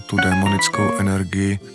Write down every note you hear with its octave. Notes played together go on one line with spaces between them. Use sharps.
C#4 F#5
G#5
E3 A#5
B5
A#3 C#5